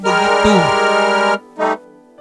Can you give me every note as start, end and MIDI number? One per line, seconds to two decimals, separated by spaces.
0.05 1.34 55
0.05 1.34 56
0.05 1.34 70
0.05 1.34 89
1.58 1.73 55
1.58 1.73 57
1.58 1.73 63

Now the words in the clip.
begitu.